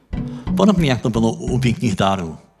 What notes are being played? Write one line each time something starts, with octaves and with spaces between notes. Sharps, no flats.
D3 B3
D#3 F#3
F4
E3
C2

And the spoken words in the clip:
Podobně, jak to bylo u obětních dárů.